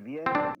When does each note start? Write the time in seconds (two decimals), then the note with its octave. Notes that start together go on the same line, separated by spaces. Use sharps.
0.26 C4
0.35 D4